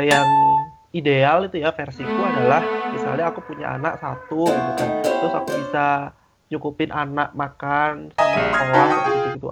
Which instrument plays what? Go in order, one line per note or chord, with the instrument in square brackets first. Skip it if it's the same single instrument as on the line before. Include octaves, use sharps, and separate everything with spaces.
[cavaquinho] A5
[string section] A3 B3
[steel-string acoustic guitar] C#3 F3 B3 E4 C5 C#5
D#3 A3 B3 D#4
B3 C#4 E4 G4 C5
C#4 D4 C5
[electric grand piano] D#5 E5 G#5 A#5 D#6
A#1 C#3 G3 E5 D#7
C6 D#6 F6 G#6 A#6 C7
D#4 F#4 B4 G5 A5 A#5
G5 C#6 D#6
F4 G#4 G5